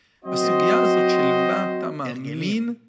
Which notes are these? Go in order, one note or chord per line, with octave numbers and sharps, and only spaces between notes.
F#3 C4 F#4 C5 D#5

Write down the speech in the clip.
הסוגיה הזאת של מה אתה מאמין.